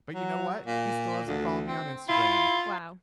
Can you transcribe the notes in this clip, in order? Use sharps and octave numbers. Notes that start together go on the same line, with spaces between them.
F#3
A#2
D2
C4
E4 F4